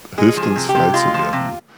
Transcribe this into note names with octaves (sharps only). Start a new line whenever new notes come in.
G#3 G#4
F3
G#4
C3
G4
C3
G#3 F4
F3
C3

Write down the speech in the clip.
hilft uns frei zu werden.